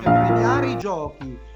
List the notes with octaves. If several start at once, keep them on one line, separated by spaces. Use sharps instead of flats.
A#1 F5
A#2